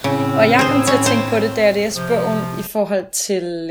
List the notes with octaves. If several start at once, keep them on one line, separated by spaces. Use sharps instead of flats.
A2 C#3 C4
G#4 C5
C#4
C5
C3 F3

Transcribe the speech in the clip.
Og jeg kom til at tænke på det, da jeg læste bogen i forhold til